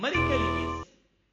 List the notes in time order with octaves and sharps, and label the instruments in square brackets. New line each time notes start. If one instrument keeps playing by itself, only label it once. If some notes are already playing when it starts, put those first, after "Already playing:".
[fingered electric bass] E1 [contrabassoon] E2 [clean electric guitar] D5 [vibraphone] C6